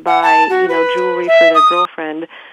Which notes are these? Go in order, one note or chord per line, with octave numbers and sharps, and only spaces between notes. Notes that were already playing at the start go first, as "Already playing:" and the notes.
F#5
A5
F#4
B4
E5
D#6